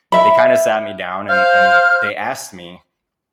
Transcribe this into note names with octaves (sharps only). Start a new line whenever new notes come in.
E5 B5
C5 F5 F6 G6